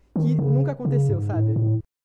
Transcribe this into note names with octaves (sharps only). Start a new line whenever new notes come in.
D#3
C#3
C#3
G#2
A2
A2